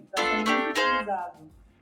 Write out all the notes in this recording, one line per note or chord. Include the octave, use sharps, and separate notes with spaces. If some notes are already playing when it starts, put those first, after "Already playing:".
B3 D4 F4 A4
A3 D4 G4
D#4 G#4 C5 F5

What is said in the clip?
Está sendo muito utilizado